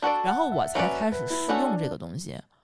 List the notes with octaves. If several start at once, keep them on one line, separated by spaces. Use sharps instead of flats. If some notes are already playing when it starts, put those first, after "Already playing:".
D4 F#4 A4 D5 A5
F#5
E5
F#3 C#4 E4 B4 D5 E5
B4
E4
A3 C#4 D4 F#4 A4